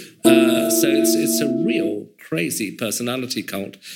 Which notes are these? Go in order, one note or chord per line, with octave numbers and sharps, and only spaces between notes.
A#3 E4 F4 E5